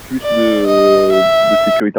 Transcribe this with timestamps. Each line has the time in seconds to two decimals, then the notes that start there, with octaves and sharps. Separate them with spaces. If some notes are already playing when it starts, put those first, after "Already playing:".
0.22 D5
0.68 D#5
1.13 E5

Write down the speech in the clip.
plus de, de sécurité